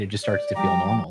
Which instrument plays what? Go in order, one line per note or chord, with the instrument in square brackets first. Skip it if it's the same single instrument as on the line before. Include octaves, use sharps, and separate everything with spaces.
[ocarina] D5
[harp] F3 G3 G4 [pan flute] G5 [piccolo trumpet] A#5 [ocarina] D6